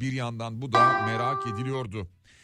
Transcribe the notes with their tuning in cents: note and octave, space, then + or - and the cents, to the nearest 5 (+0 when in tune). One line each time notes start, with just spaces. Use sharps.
G4 +0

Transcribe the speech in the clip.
Bir yandan bu da merak ediliyordu.